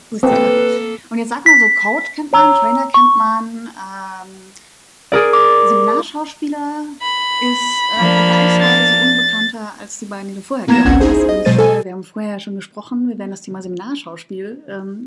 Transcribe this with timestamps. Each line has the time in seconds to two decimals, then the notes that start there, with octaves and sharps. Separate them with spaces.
0.23 A#3 C4 A4 B4
1.46 B6
2.33 C#5 A#5 E6
2.94 C#6
5.12 G#4 A#4 D5
5.33 D6
7.02 B5
7.97 F3 A#3 D4
8.62 A6
10.68 A#3 B3 A#5 G#6 A#6 E7
10.85 G#1 C#2 C4 C#4 F#5 G#6
11.00 D#4 E4 G#4 C5
11.29 D#5
11.45 B2 F#3 G#3 C5 A6 D#7
11.58 A4 D#5 G#5